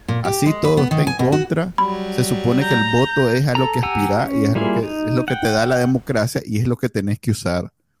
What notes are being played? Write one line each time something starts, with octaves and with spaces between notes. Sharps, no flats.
A#2
G4
G#3
B4
B3
D#3
G#5
B2
F#4
F#3 G3 B5
A#5 G6
A4 A#5
G4 F#5 G#5 A#5 E6
C#4
G3 A#3 E4 F4 G#4
D#4
F#5 G5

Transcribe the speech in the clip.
así todo está en contra, se supone que el voto es a lo que aspira y es lo que, es lo que te da la democracia y es lo que tenés que usar.